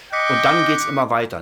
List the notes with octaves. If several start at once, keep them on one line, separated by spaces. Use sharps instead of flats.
D#5 G5 D6 F#6 B6 C#7